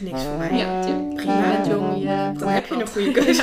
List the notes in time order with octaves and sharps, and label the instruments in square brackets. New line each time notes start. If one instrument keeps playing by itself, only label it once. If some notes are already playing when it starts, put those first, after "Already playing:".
[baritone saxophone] C3
D3
E3
[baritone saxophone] F#3 [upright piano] F#4
[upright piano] D4
[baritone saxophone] G3 [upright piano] D4
[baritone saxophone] F#3
G3
[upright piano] D3 [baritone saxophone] E3
[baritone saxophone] F#3
[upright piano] D3 [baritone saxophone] G3
[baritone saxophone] G3 [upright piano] F#4